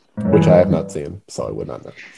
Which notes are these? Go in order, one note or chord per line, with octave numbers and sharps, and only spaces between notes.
G#2
F#2
E3
G2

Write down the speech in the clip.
Which I have not seen, so I would not know.